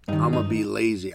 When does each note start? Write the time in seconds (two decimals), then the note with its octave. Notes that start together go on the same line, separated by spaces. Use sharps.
0.08 G2 D#4
0.13 D#3
0.33 D#4